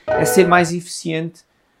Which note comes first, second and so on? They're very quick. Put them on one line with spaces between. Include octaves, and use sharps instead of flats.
D#5 F#5 A4 B4